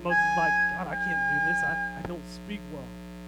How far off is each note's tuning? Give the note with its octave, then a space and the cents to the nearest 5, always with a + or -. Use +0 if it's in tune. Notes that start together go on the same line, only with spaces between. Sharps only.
G#5 +0
G#5 -45